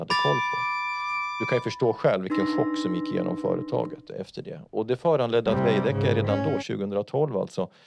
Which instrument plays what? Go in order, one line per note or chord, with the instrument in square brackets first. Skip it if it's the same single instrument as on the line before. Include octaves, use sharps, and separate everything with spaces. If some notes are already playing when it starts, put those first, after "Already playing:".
[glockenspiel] B5 A6 [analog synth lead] D6
[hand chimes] D4 D#4 B4 C6 E6 A#6
[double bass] C3 G3
G#2 C#3
C#4